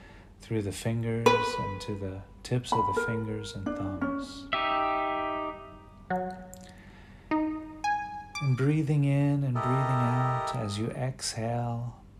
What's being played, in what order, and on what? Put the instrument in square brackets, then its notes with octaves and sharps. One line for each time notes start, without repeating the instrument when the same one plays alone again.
[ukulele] B4
B5
A#4
D4
C#4
[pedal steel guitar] D#4 G4 E5
[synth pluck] F#3
D#4
G#5
D6
[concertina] E4 G4 A4 A#4 D#5